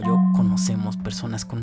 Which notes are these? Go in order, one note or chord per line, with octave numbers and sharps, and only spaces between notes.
F#3 F5 C6